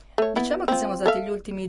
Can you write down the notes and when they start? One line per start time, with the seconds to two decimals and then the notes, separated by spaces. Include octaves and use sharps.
0.18 A3 C#5
0.36 B3 E4
0.68 C4 F4
1.06 A4 E5 F5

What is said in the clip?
Diciamo che siamo stati gli ultimi